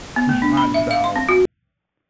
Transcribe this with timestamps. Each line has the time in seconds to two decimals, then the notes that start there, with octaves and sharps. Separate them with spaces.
0.16 B3
0.29 A3
0.42 D4
0.57 B5
0.74 E5
0.91 F5
1.04 C6
1.16 C4
1.29 F#4